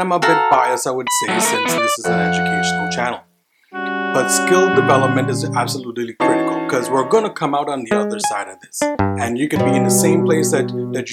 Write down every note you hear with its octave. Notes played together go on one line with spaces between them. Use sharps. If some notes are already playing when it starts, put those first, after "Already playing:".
F#4 A4 F5 A#5
B5
F#3 A3
A3 A#4
B4
E3 B3
D5
F2 F#5
G3 C#4 F#4
A#2 D3 C6
E3 C#4 D#4 F#4 A5 C7
G#3
G#5
D4
G2
B2 G3